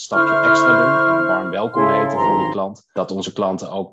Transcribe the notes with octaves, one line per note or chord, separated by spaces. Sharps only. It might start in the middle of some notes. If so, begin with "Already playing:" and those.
D3 E4 C5 C#6 F6
C#3 E4 A4 C6
G#1 G2 F3 A#5 C6